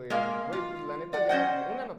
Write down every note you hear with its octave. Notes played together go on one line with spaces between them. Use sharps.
G#3 A#3 F5
F4
D5 F#5
C#4 C5 D#5 F#5